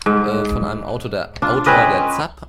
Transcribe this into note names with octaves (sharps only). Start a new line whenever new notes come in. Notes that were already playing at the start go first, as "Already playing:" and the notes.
G#2
D4 F4
C4 C#4 B4 D#5